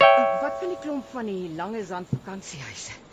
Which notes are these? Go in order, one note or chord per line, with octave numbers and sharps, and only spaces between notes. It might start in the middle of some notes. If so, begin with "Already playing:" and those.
C#5 E5 G5